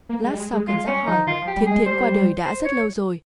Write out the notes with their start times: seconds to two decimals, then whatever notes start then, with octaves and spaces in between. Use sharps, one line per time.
0.09 A#3
0.24 G#3
0.33 G3
0.38 G#3
0.53 G#3
0.68 G#3 F4
0.84 G#3
0.87 G3 C#4
1.07 F3 D#4
1.27 D#3 F4
1.42 F3
1.47 G4
1.56 G3
1.66 G#3 G#4
1.86 G3 C5
2.45 C5
2.65 C#5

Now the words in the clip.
lát sau cảnh giác hỏi, Thiến Thiến qua đời đã rất lâu rồi,